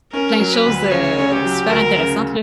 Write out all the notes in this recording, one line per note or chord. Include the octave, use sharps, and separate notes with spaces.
C#4 A#4
F#3
B4
D2
C#3 C#5
C#4
G4
F#3
D2 A#4
C#3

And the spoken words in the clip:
plein de choses euh, super intéressantes. Là.